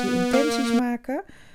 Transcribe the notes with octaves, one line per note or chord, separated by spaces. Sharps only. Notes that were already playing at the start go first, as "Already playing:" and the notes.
Already playing: B3
A#3